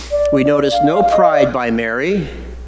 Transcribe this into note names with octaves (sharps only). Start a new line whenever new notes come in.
D5
D5
F5
F5
F5
D#5
D5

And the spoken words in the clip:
we notice no pride by Mary